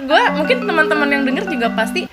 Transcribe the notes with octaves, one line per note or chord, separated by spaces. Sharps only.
C#4
F#3
B3
G#4
G#4
A#3
A#3
F#3
B3
G3
B3